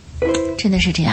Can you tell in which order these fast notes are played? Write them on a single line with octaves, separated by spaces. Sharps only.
B4 E4 C5